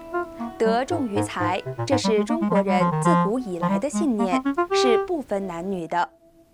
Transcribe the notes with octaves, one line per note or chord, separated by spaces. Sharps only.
F4
A#3
G3
G#2
G#2
G#2
C3
A#2
G#2
G3
G#3
A#3
G#3
F3
G3
G3
F3
D#3
F3
F3
G3
G#3
A#3
C4
C#4
F4
G4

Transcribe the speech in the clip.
德重于才，这是中国人自古以来的信念，是不分男女的。